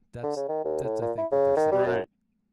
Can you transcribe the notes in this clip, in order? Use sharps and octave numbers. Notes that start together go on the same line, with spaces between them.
D3
C#3
D#3
D#2
A2
A#2
E4
C#3
D#3
G3
F#2